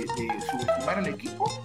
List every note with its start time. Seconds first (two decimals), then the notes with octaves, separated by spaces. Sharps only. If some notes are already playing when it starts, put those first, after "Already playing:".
0.09 A#5
0.29 G#5
0.49 G5
0.68 E5
0.88 D#5